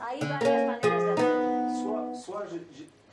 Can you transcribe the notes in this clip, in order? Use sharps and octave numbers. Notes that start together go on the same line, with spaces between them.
D3
A#3 C#4
F3 G#4
B3 D#4